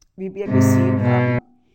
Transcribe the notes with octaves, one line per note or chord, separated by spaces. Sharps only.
G#2 C3
B2